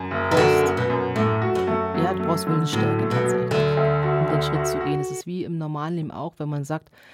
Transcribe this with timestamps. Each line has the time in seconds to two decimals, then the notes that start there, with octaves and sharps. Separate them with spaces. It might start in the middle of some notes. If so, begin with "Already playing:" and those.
Already playing: F#2
0.11 F#1
0.31 E3
0.37 D3 F#4
0.63 F#2
0.77 B2
0.90 F#2
1.16 A2 A3
1.42 F#4
1.55 F#2
1.67 A3
1.94 F#3
2.20 A3
2.47 D3
2.72 A2 F#3
2.99 A3
3.11 B2
3.24 F#3
3.51 D2 D3
3.77 D2
4.03 F#4
4.29 D2
4.55 F#4
4.81 F#4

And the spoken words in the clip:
brauchst, ja, du brauchst Willensstärke tatsächlich, um den Schritt zu gehen. Es ist wie im normalen Leben auch, wenn man sagt,